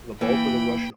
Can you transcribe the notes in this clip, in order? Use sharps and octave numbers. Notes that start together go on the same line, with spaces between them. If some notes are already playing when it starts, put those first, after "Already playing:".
E3 A#3 G5 B5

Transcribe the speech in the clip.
that the bulk of the Russian